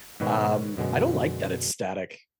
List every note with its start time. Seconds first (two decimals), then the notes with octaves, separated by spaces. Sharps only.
0.20 G#2 B2 D#3 F#4 B4 C#5
0.77 F#2 B2 D3 G#3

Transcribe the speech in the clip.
um i don't like that it's static